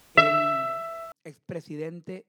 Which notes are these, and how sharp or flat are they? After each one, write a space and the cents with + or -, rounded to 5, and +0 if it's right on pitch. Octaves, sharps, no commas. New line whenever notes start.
E5 +10